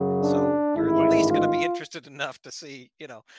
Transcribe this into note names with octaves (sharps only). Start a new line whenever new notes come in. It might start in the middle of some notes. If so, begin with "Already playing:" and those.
Already playing: F#2 C#3 F#3
D4
A1 G#2 D#3 G#3 E4
F4